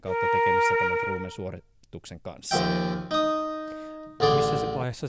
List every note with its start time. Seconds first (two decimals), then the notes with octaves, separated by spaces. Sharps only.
0.07 A#4
2.51 D#2 A#2 F3 E5 G5
3.11 D#4 D#6
4.20 A1 D3 G#4 D5 C6